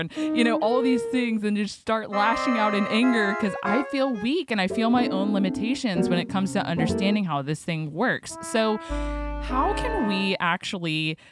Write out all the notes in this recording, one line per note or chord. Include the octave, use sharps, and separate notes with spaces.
D#4
A#4
C4 D5 D#5 C6 E6
F4 G#4 E5 F5
B4 C#5
F4 G#4 C#5 F5 F#5
C#5
G#4 G#5
G4 A4 B4 C#5 E5
B3 C4 D4 E4 A4
G3 A#3 B3 F#4 G4 D5
C3 C#4
A3 C4 C#5 F#5
G#3 A#3 E4 G4 A4
E4
G#1 D4
C#3 D#4 A5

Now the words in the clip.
And, you know, all these things and just start lashing out in anger because I feel weak and I feel my own limitations when it comes to understanding how this thing works. So, how can we actually